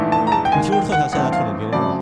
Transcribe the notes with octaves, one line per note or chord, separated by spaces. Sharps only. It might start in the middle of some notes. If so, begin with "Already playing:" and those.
Already playing: A#1 G#2 E3 A3
A5
A#5
A5
G5
D#2 D#3 G#3 G#5
G5
F#5
A1 G2 E3 A3 C4 F#5
F5
F2 C#3 F#3 A3 C4 D5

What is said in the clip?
嗯你听着特像现在特种兵是吧？